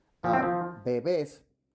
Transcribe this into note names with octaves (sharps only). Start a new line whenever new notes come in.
F3
C4
F3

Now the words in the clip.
a bebés